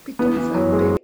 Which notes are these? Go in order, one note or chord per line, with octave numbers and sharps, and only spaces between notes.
E3 B3
E3
F#2 F#3
G#3